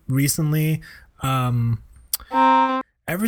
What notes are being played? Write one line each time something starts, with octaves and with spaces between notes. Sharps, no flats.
C4 A#5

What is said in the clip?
recently, um, ever